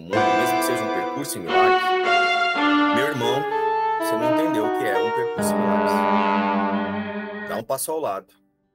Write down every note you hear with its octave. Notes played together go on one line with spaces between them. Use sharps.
B3 E4 F4 A4 B4 C5 F#5 D6
F#4
F5
D4
G#4
A4
E4
D#4
F#4
A#4
G2 G#3